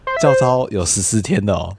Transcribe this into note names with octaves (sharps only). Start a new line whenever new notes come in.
C5
E5
C5